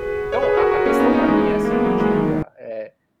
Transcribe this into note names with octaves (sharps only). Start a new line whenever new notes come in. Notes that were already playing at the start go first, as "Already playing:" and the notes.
Already playing: F#4 G#4 B4
C#5
G#4 B4
F#4 A#4
F#4 A#4
A#3 C#4
B3 D#4
B3 D#4
E3 G#3
A#3
G#3 B3
F#3 A#3
E3 G#3
D#3 F#3